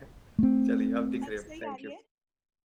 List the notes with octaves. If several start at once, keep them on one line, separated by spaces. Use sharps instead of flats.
A3 C4